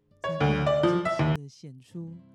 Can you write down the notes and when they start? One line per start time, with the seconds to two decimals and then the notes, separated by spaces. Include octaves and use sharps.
0.24 C#5
0.40 D2
0.66 D5
0.83 F3
1.05 E5
1.19 D#2